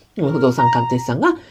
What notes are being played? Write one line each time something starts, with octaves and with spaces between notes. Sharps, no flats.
A#4
A#5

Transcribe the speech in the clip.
不動産鑑定士さんが、